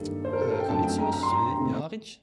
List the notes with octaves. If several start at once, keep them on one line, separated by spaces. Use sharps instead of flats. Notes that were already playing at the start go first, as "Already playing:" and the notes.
Already playing: G2 D#3 G3 A#3 A4
C5
A#4
A4
A#4
G5
F#2 D3 F#3 A3 C4 A5
G5
A#5
A#5
C6
A#5
C3 D#3 A3 C4